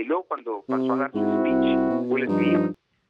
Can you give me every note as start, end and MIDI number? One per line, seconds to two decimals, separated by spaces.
0.69 1.02 48
1.14 1.40 44
1.14 1.99 60
1.14 1.99 64
1.14 1.99 66
1.49 1.88 36
1.90 2.26 47
2.28 2.68 43
2.28 2.67 53
2.28 2.67 63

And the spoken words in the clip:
Y luego cuando pasó a dar su speech, Will Smith,